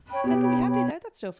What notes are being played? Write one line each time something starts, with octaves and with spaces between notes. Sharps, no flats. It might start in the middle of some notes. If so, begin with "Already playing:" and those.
C#5 G5 B5
B2 G4
C#5 G5 B5
G4
C#5 G5 B5